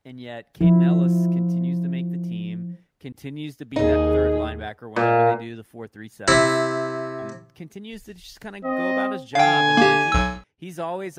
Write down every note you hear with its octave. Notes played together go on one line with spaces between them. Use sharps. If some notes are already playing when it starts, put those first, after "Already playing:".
F3 E4
D#2 D#4 G#4
A#2
C3 E4
C4 D#5
D3 F5 G5 G#5
A#3 G4
B1 E6